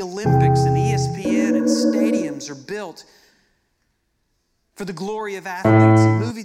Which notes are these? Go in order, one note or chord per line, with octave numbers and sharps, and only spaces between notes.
E2 C3 E3 G#4 G5
A#3 D4 D#4 B4 C#5
A2